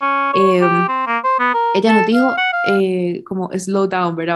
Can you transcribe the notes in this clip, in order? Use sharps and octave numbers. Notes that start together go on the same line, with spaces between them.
C#4
C#5
G4
C4
A#3
C5
B3
A#4
A4
F5
F#5
F5